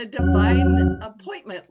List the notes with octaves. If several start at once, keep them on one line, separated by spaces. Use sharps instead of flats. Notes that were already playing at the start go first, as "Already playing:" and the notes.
E2 F#3 C#4 F#5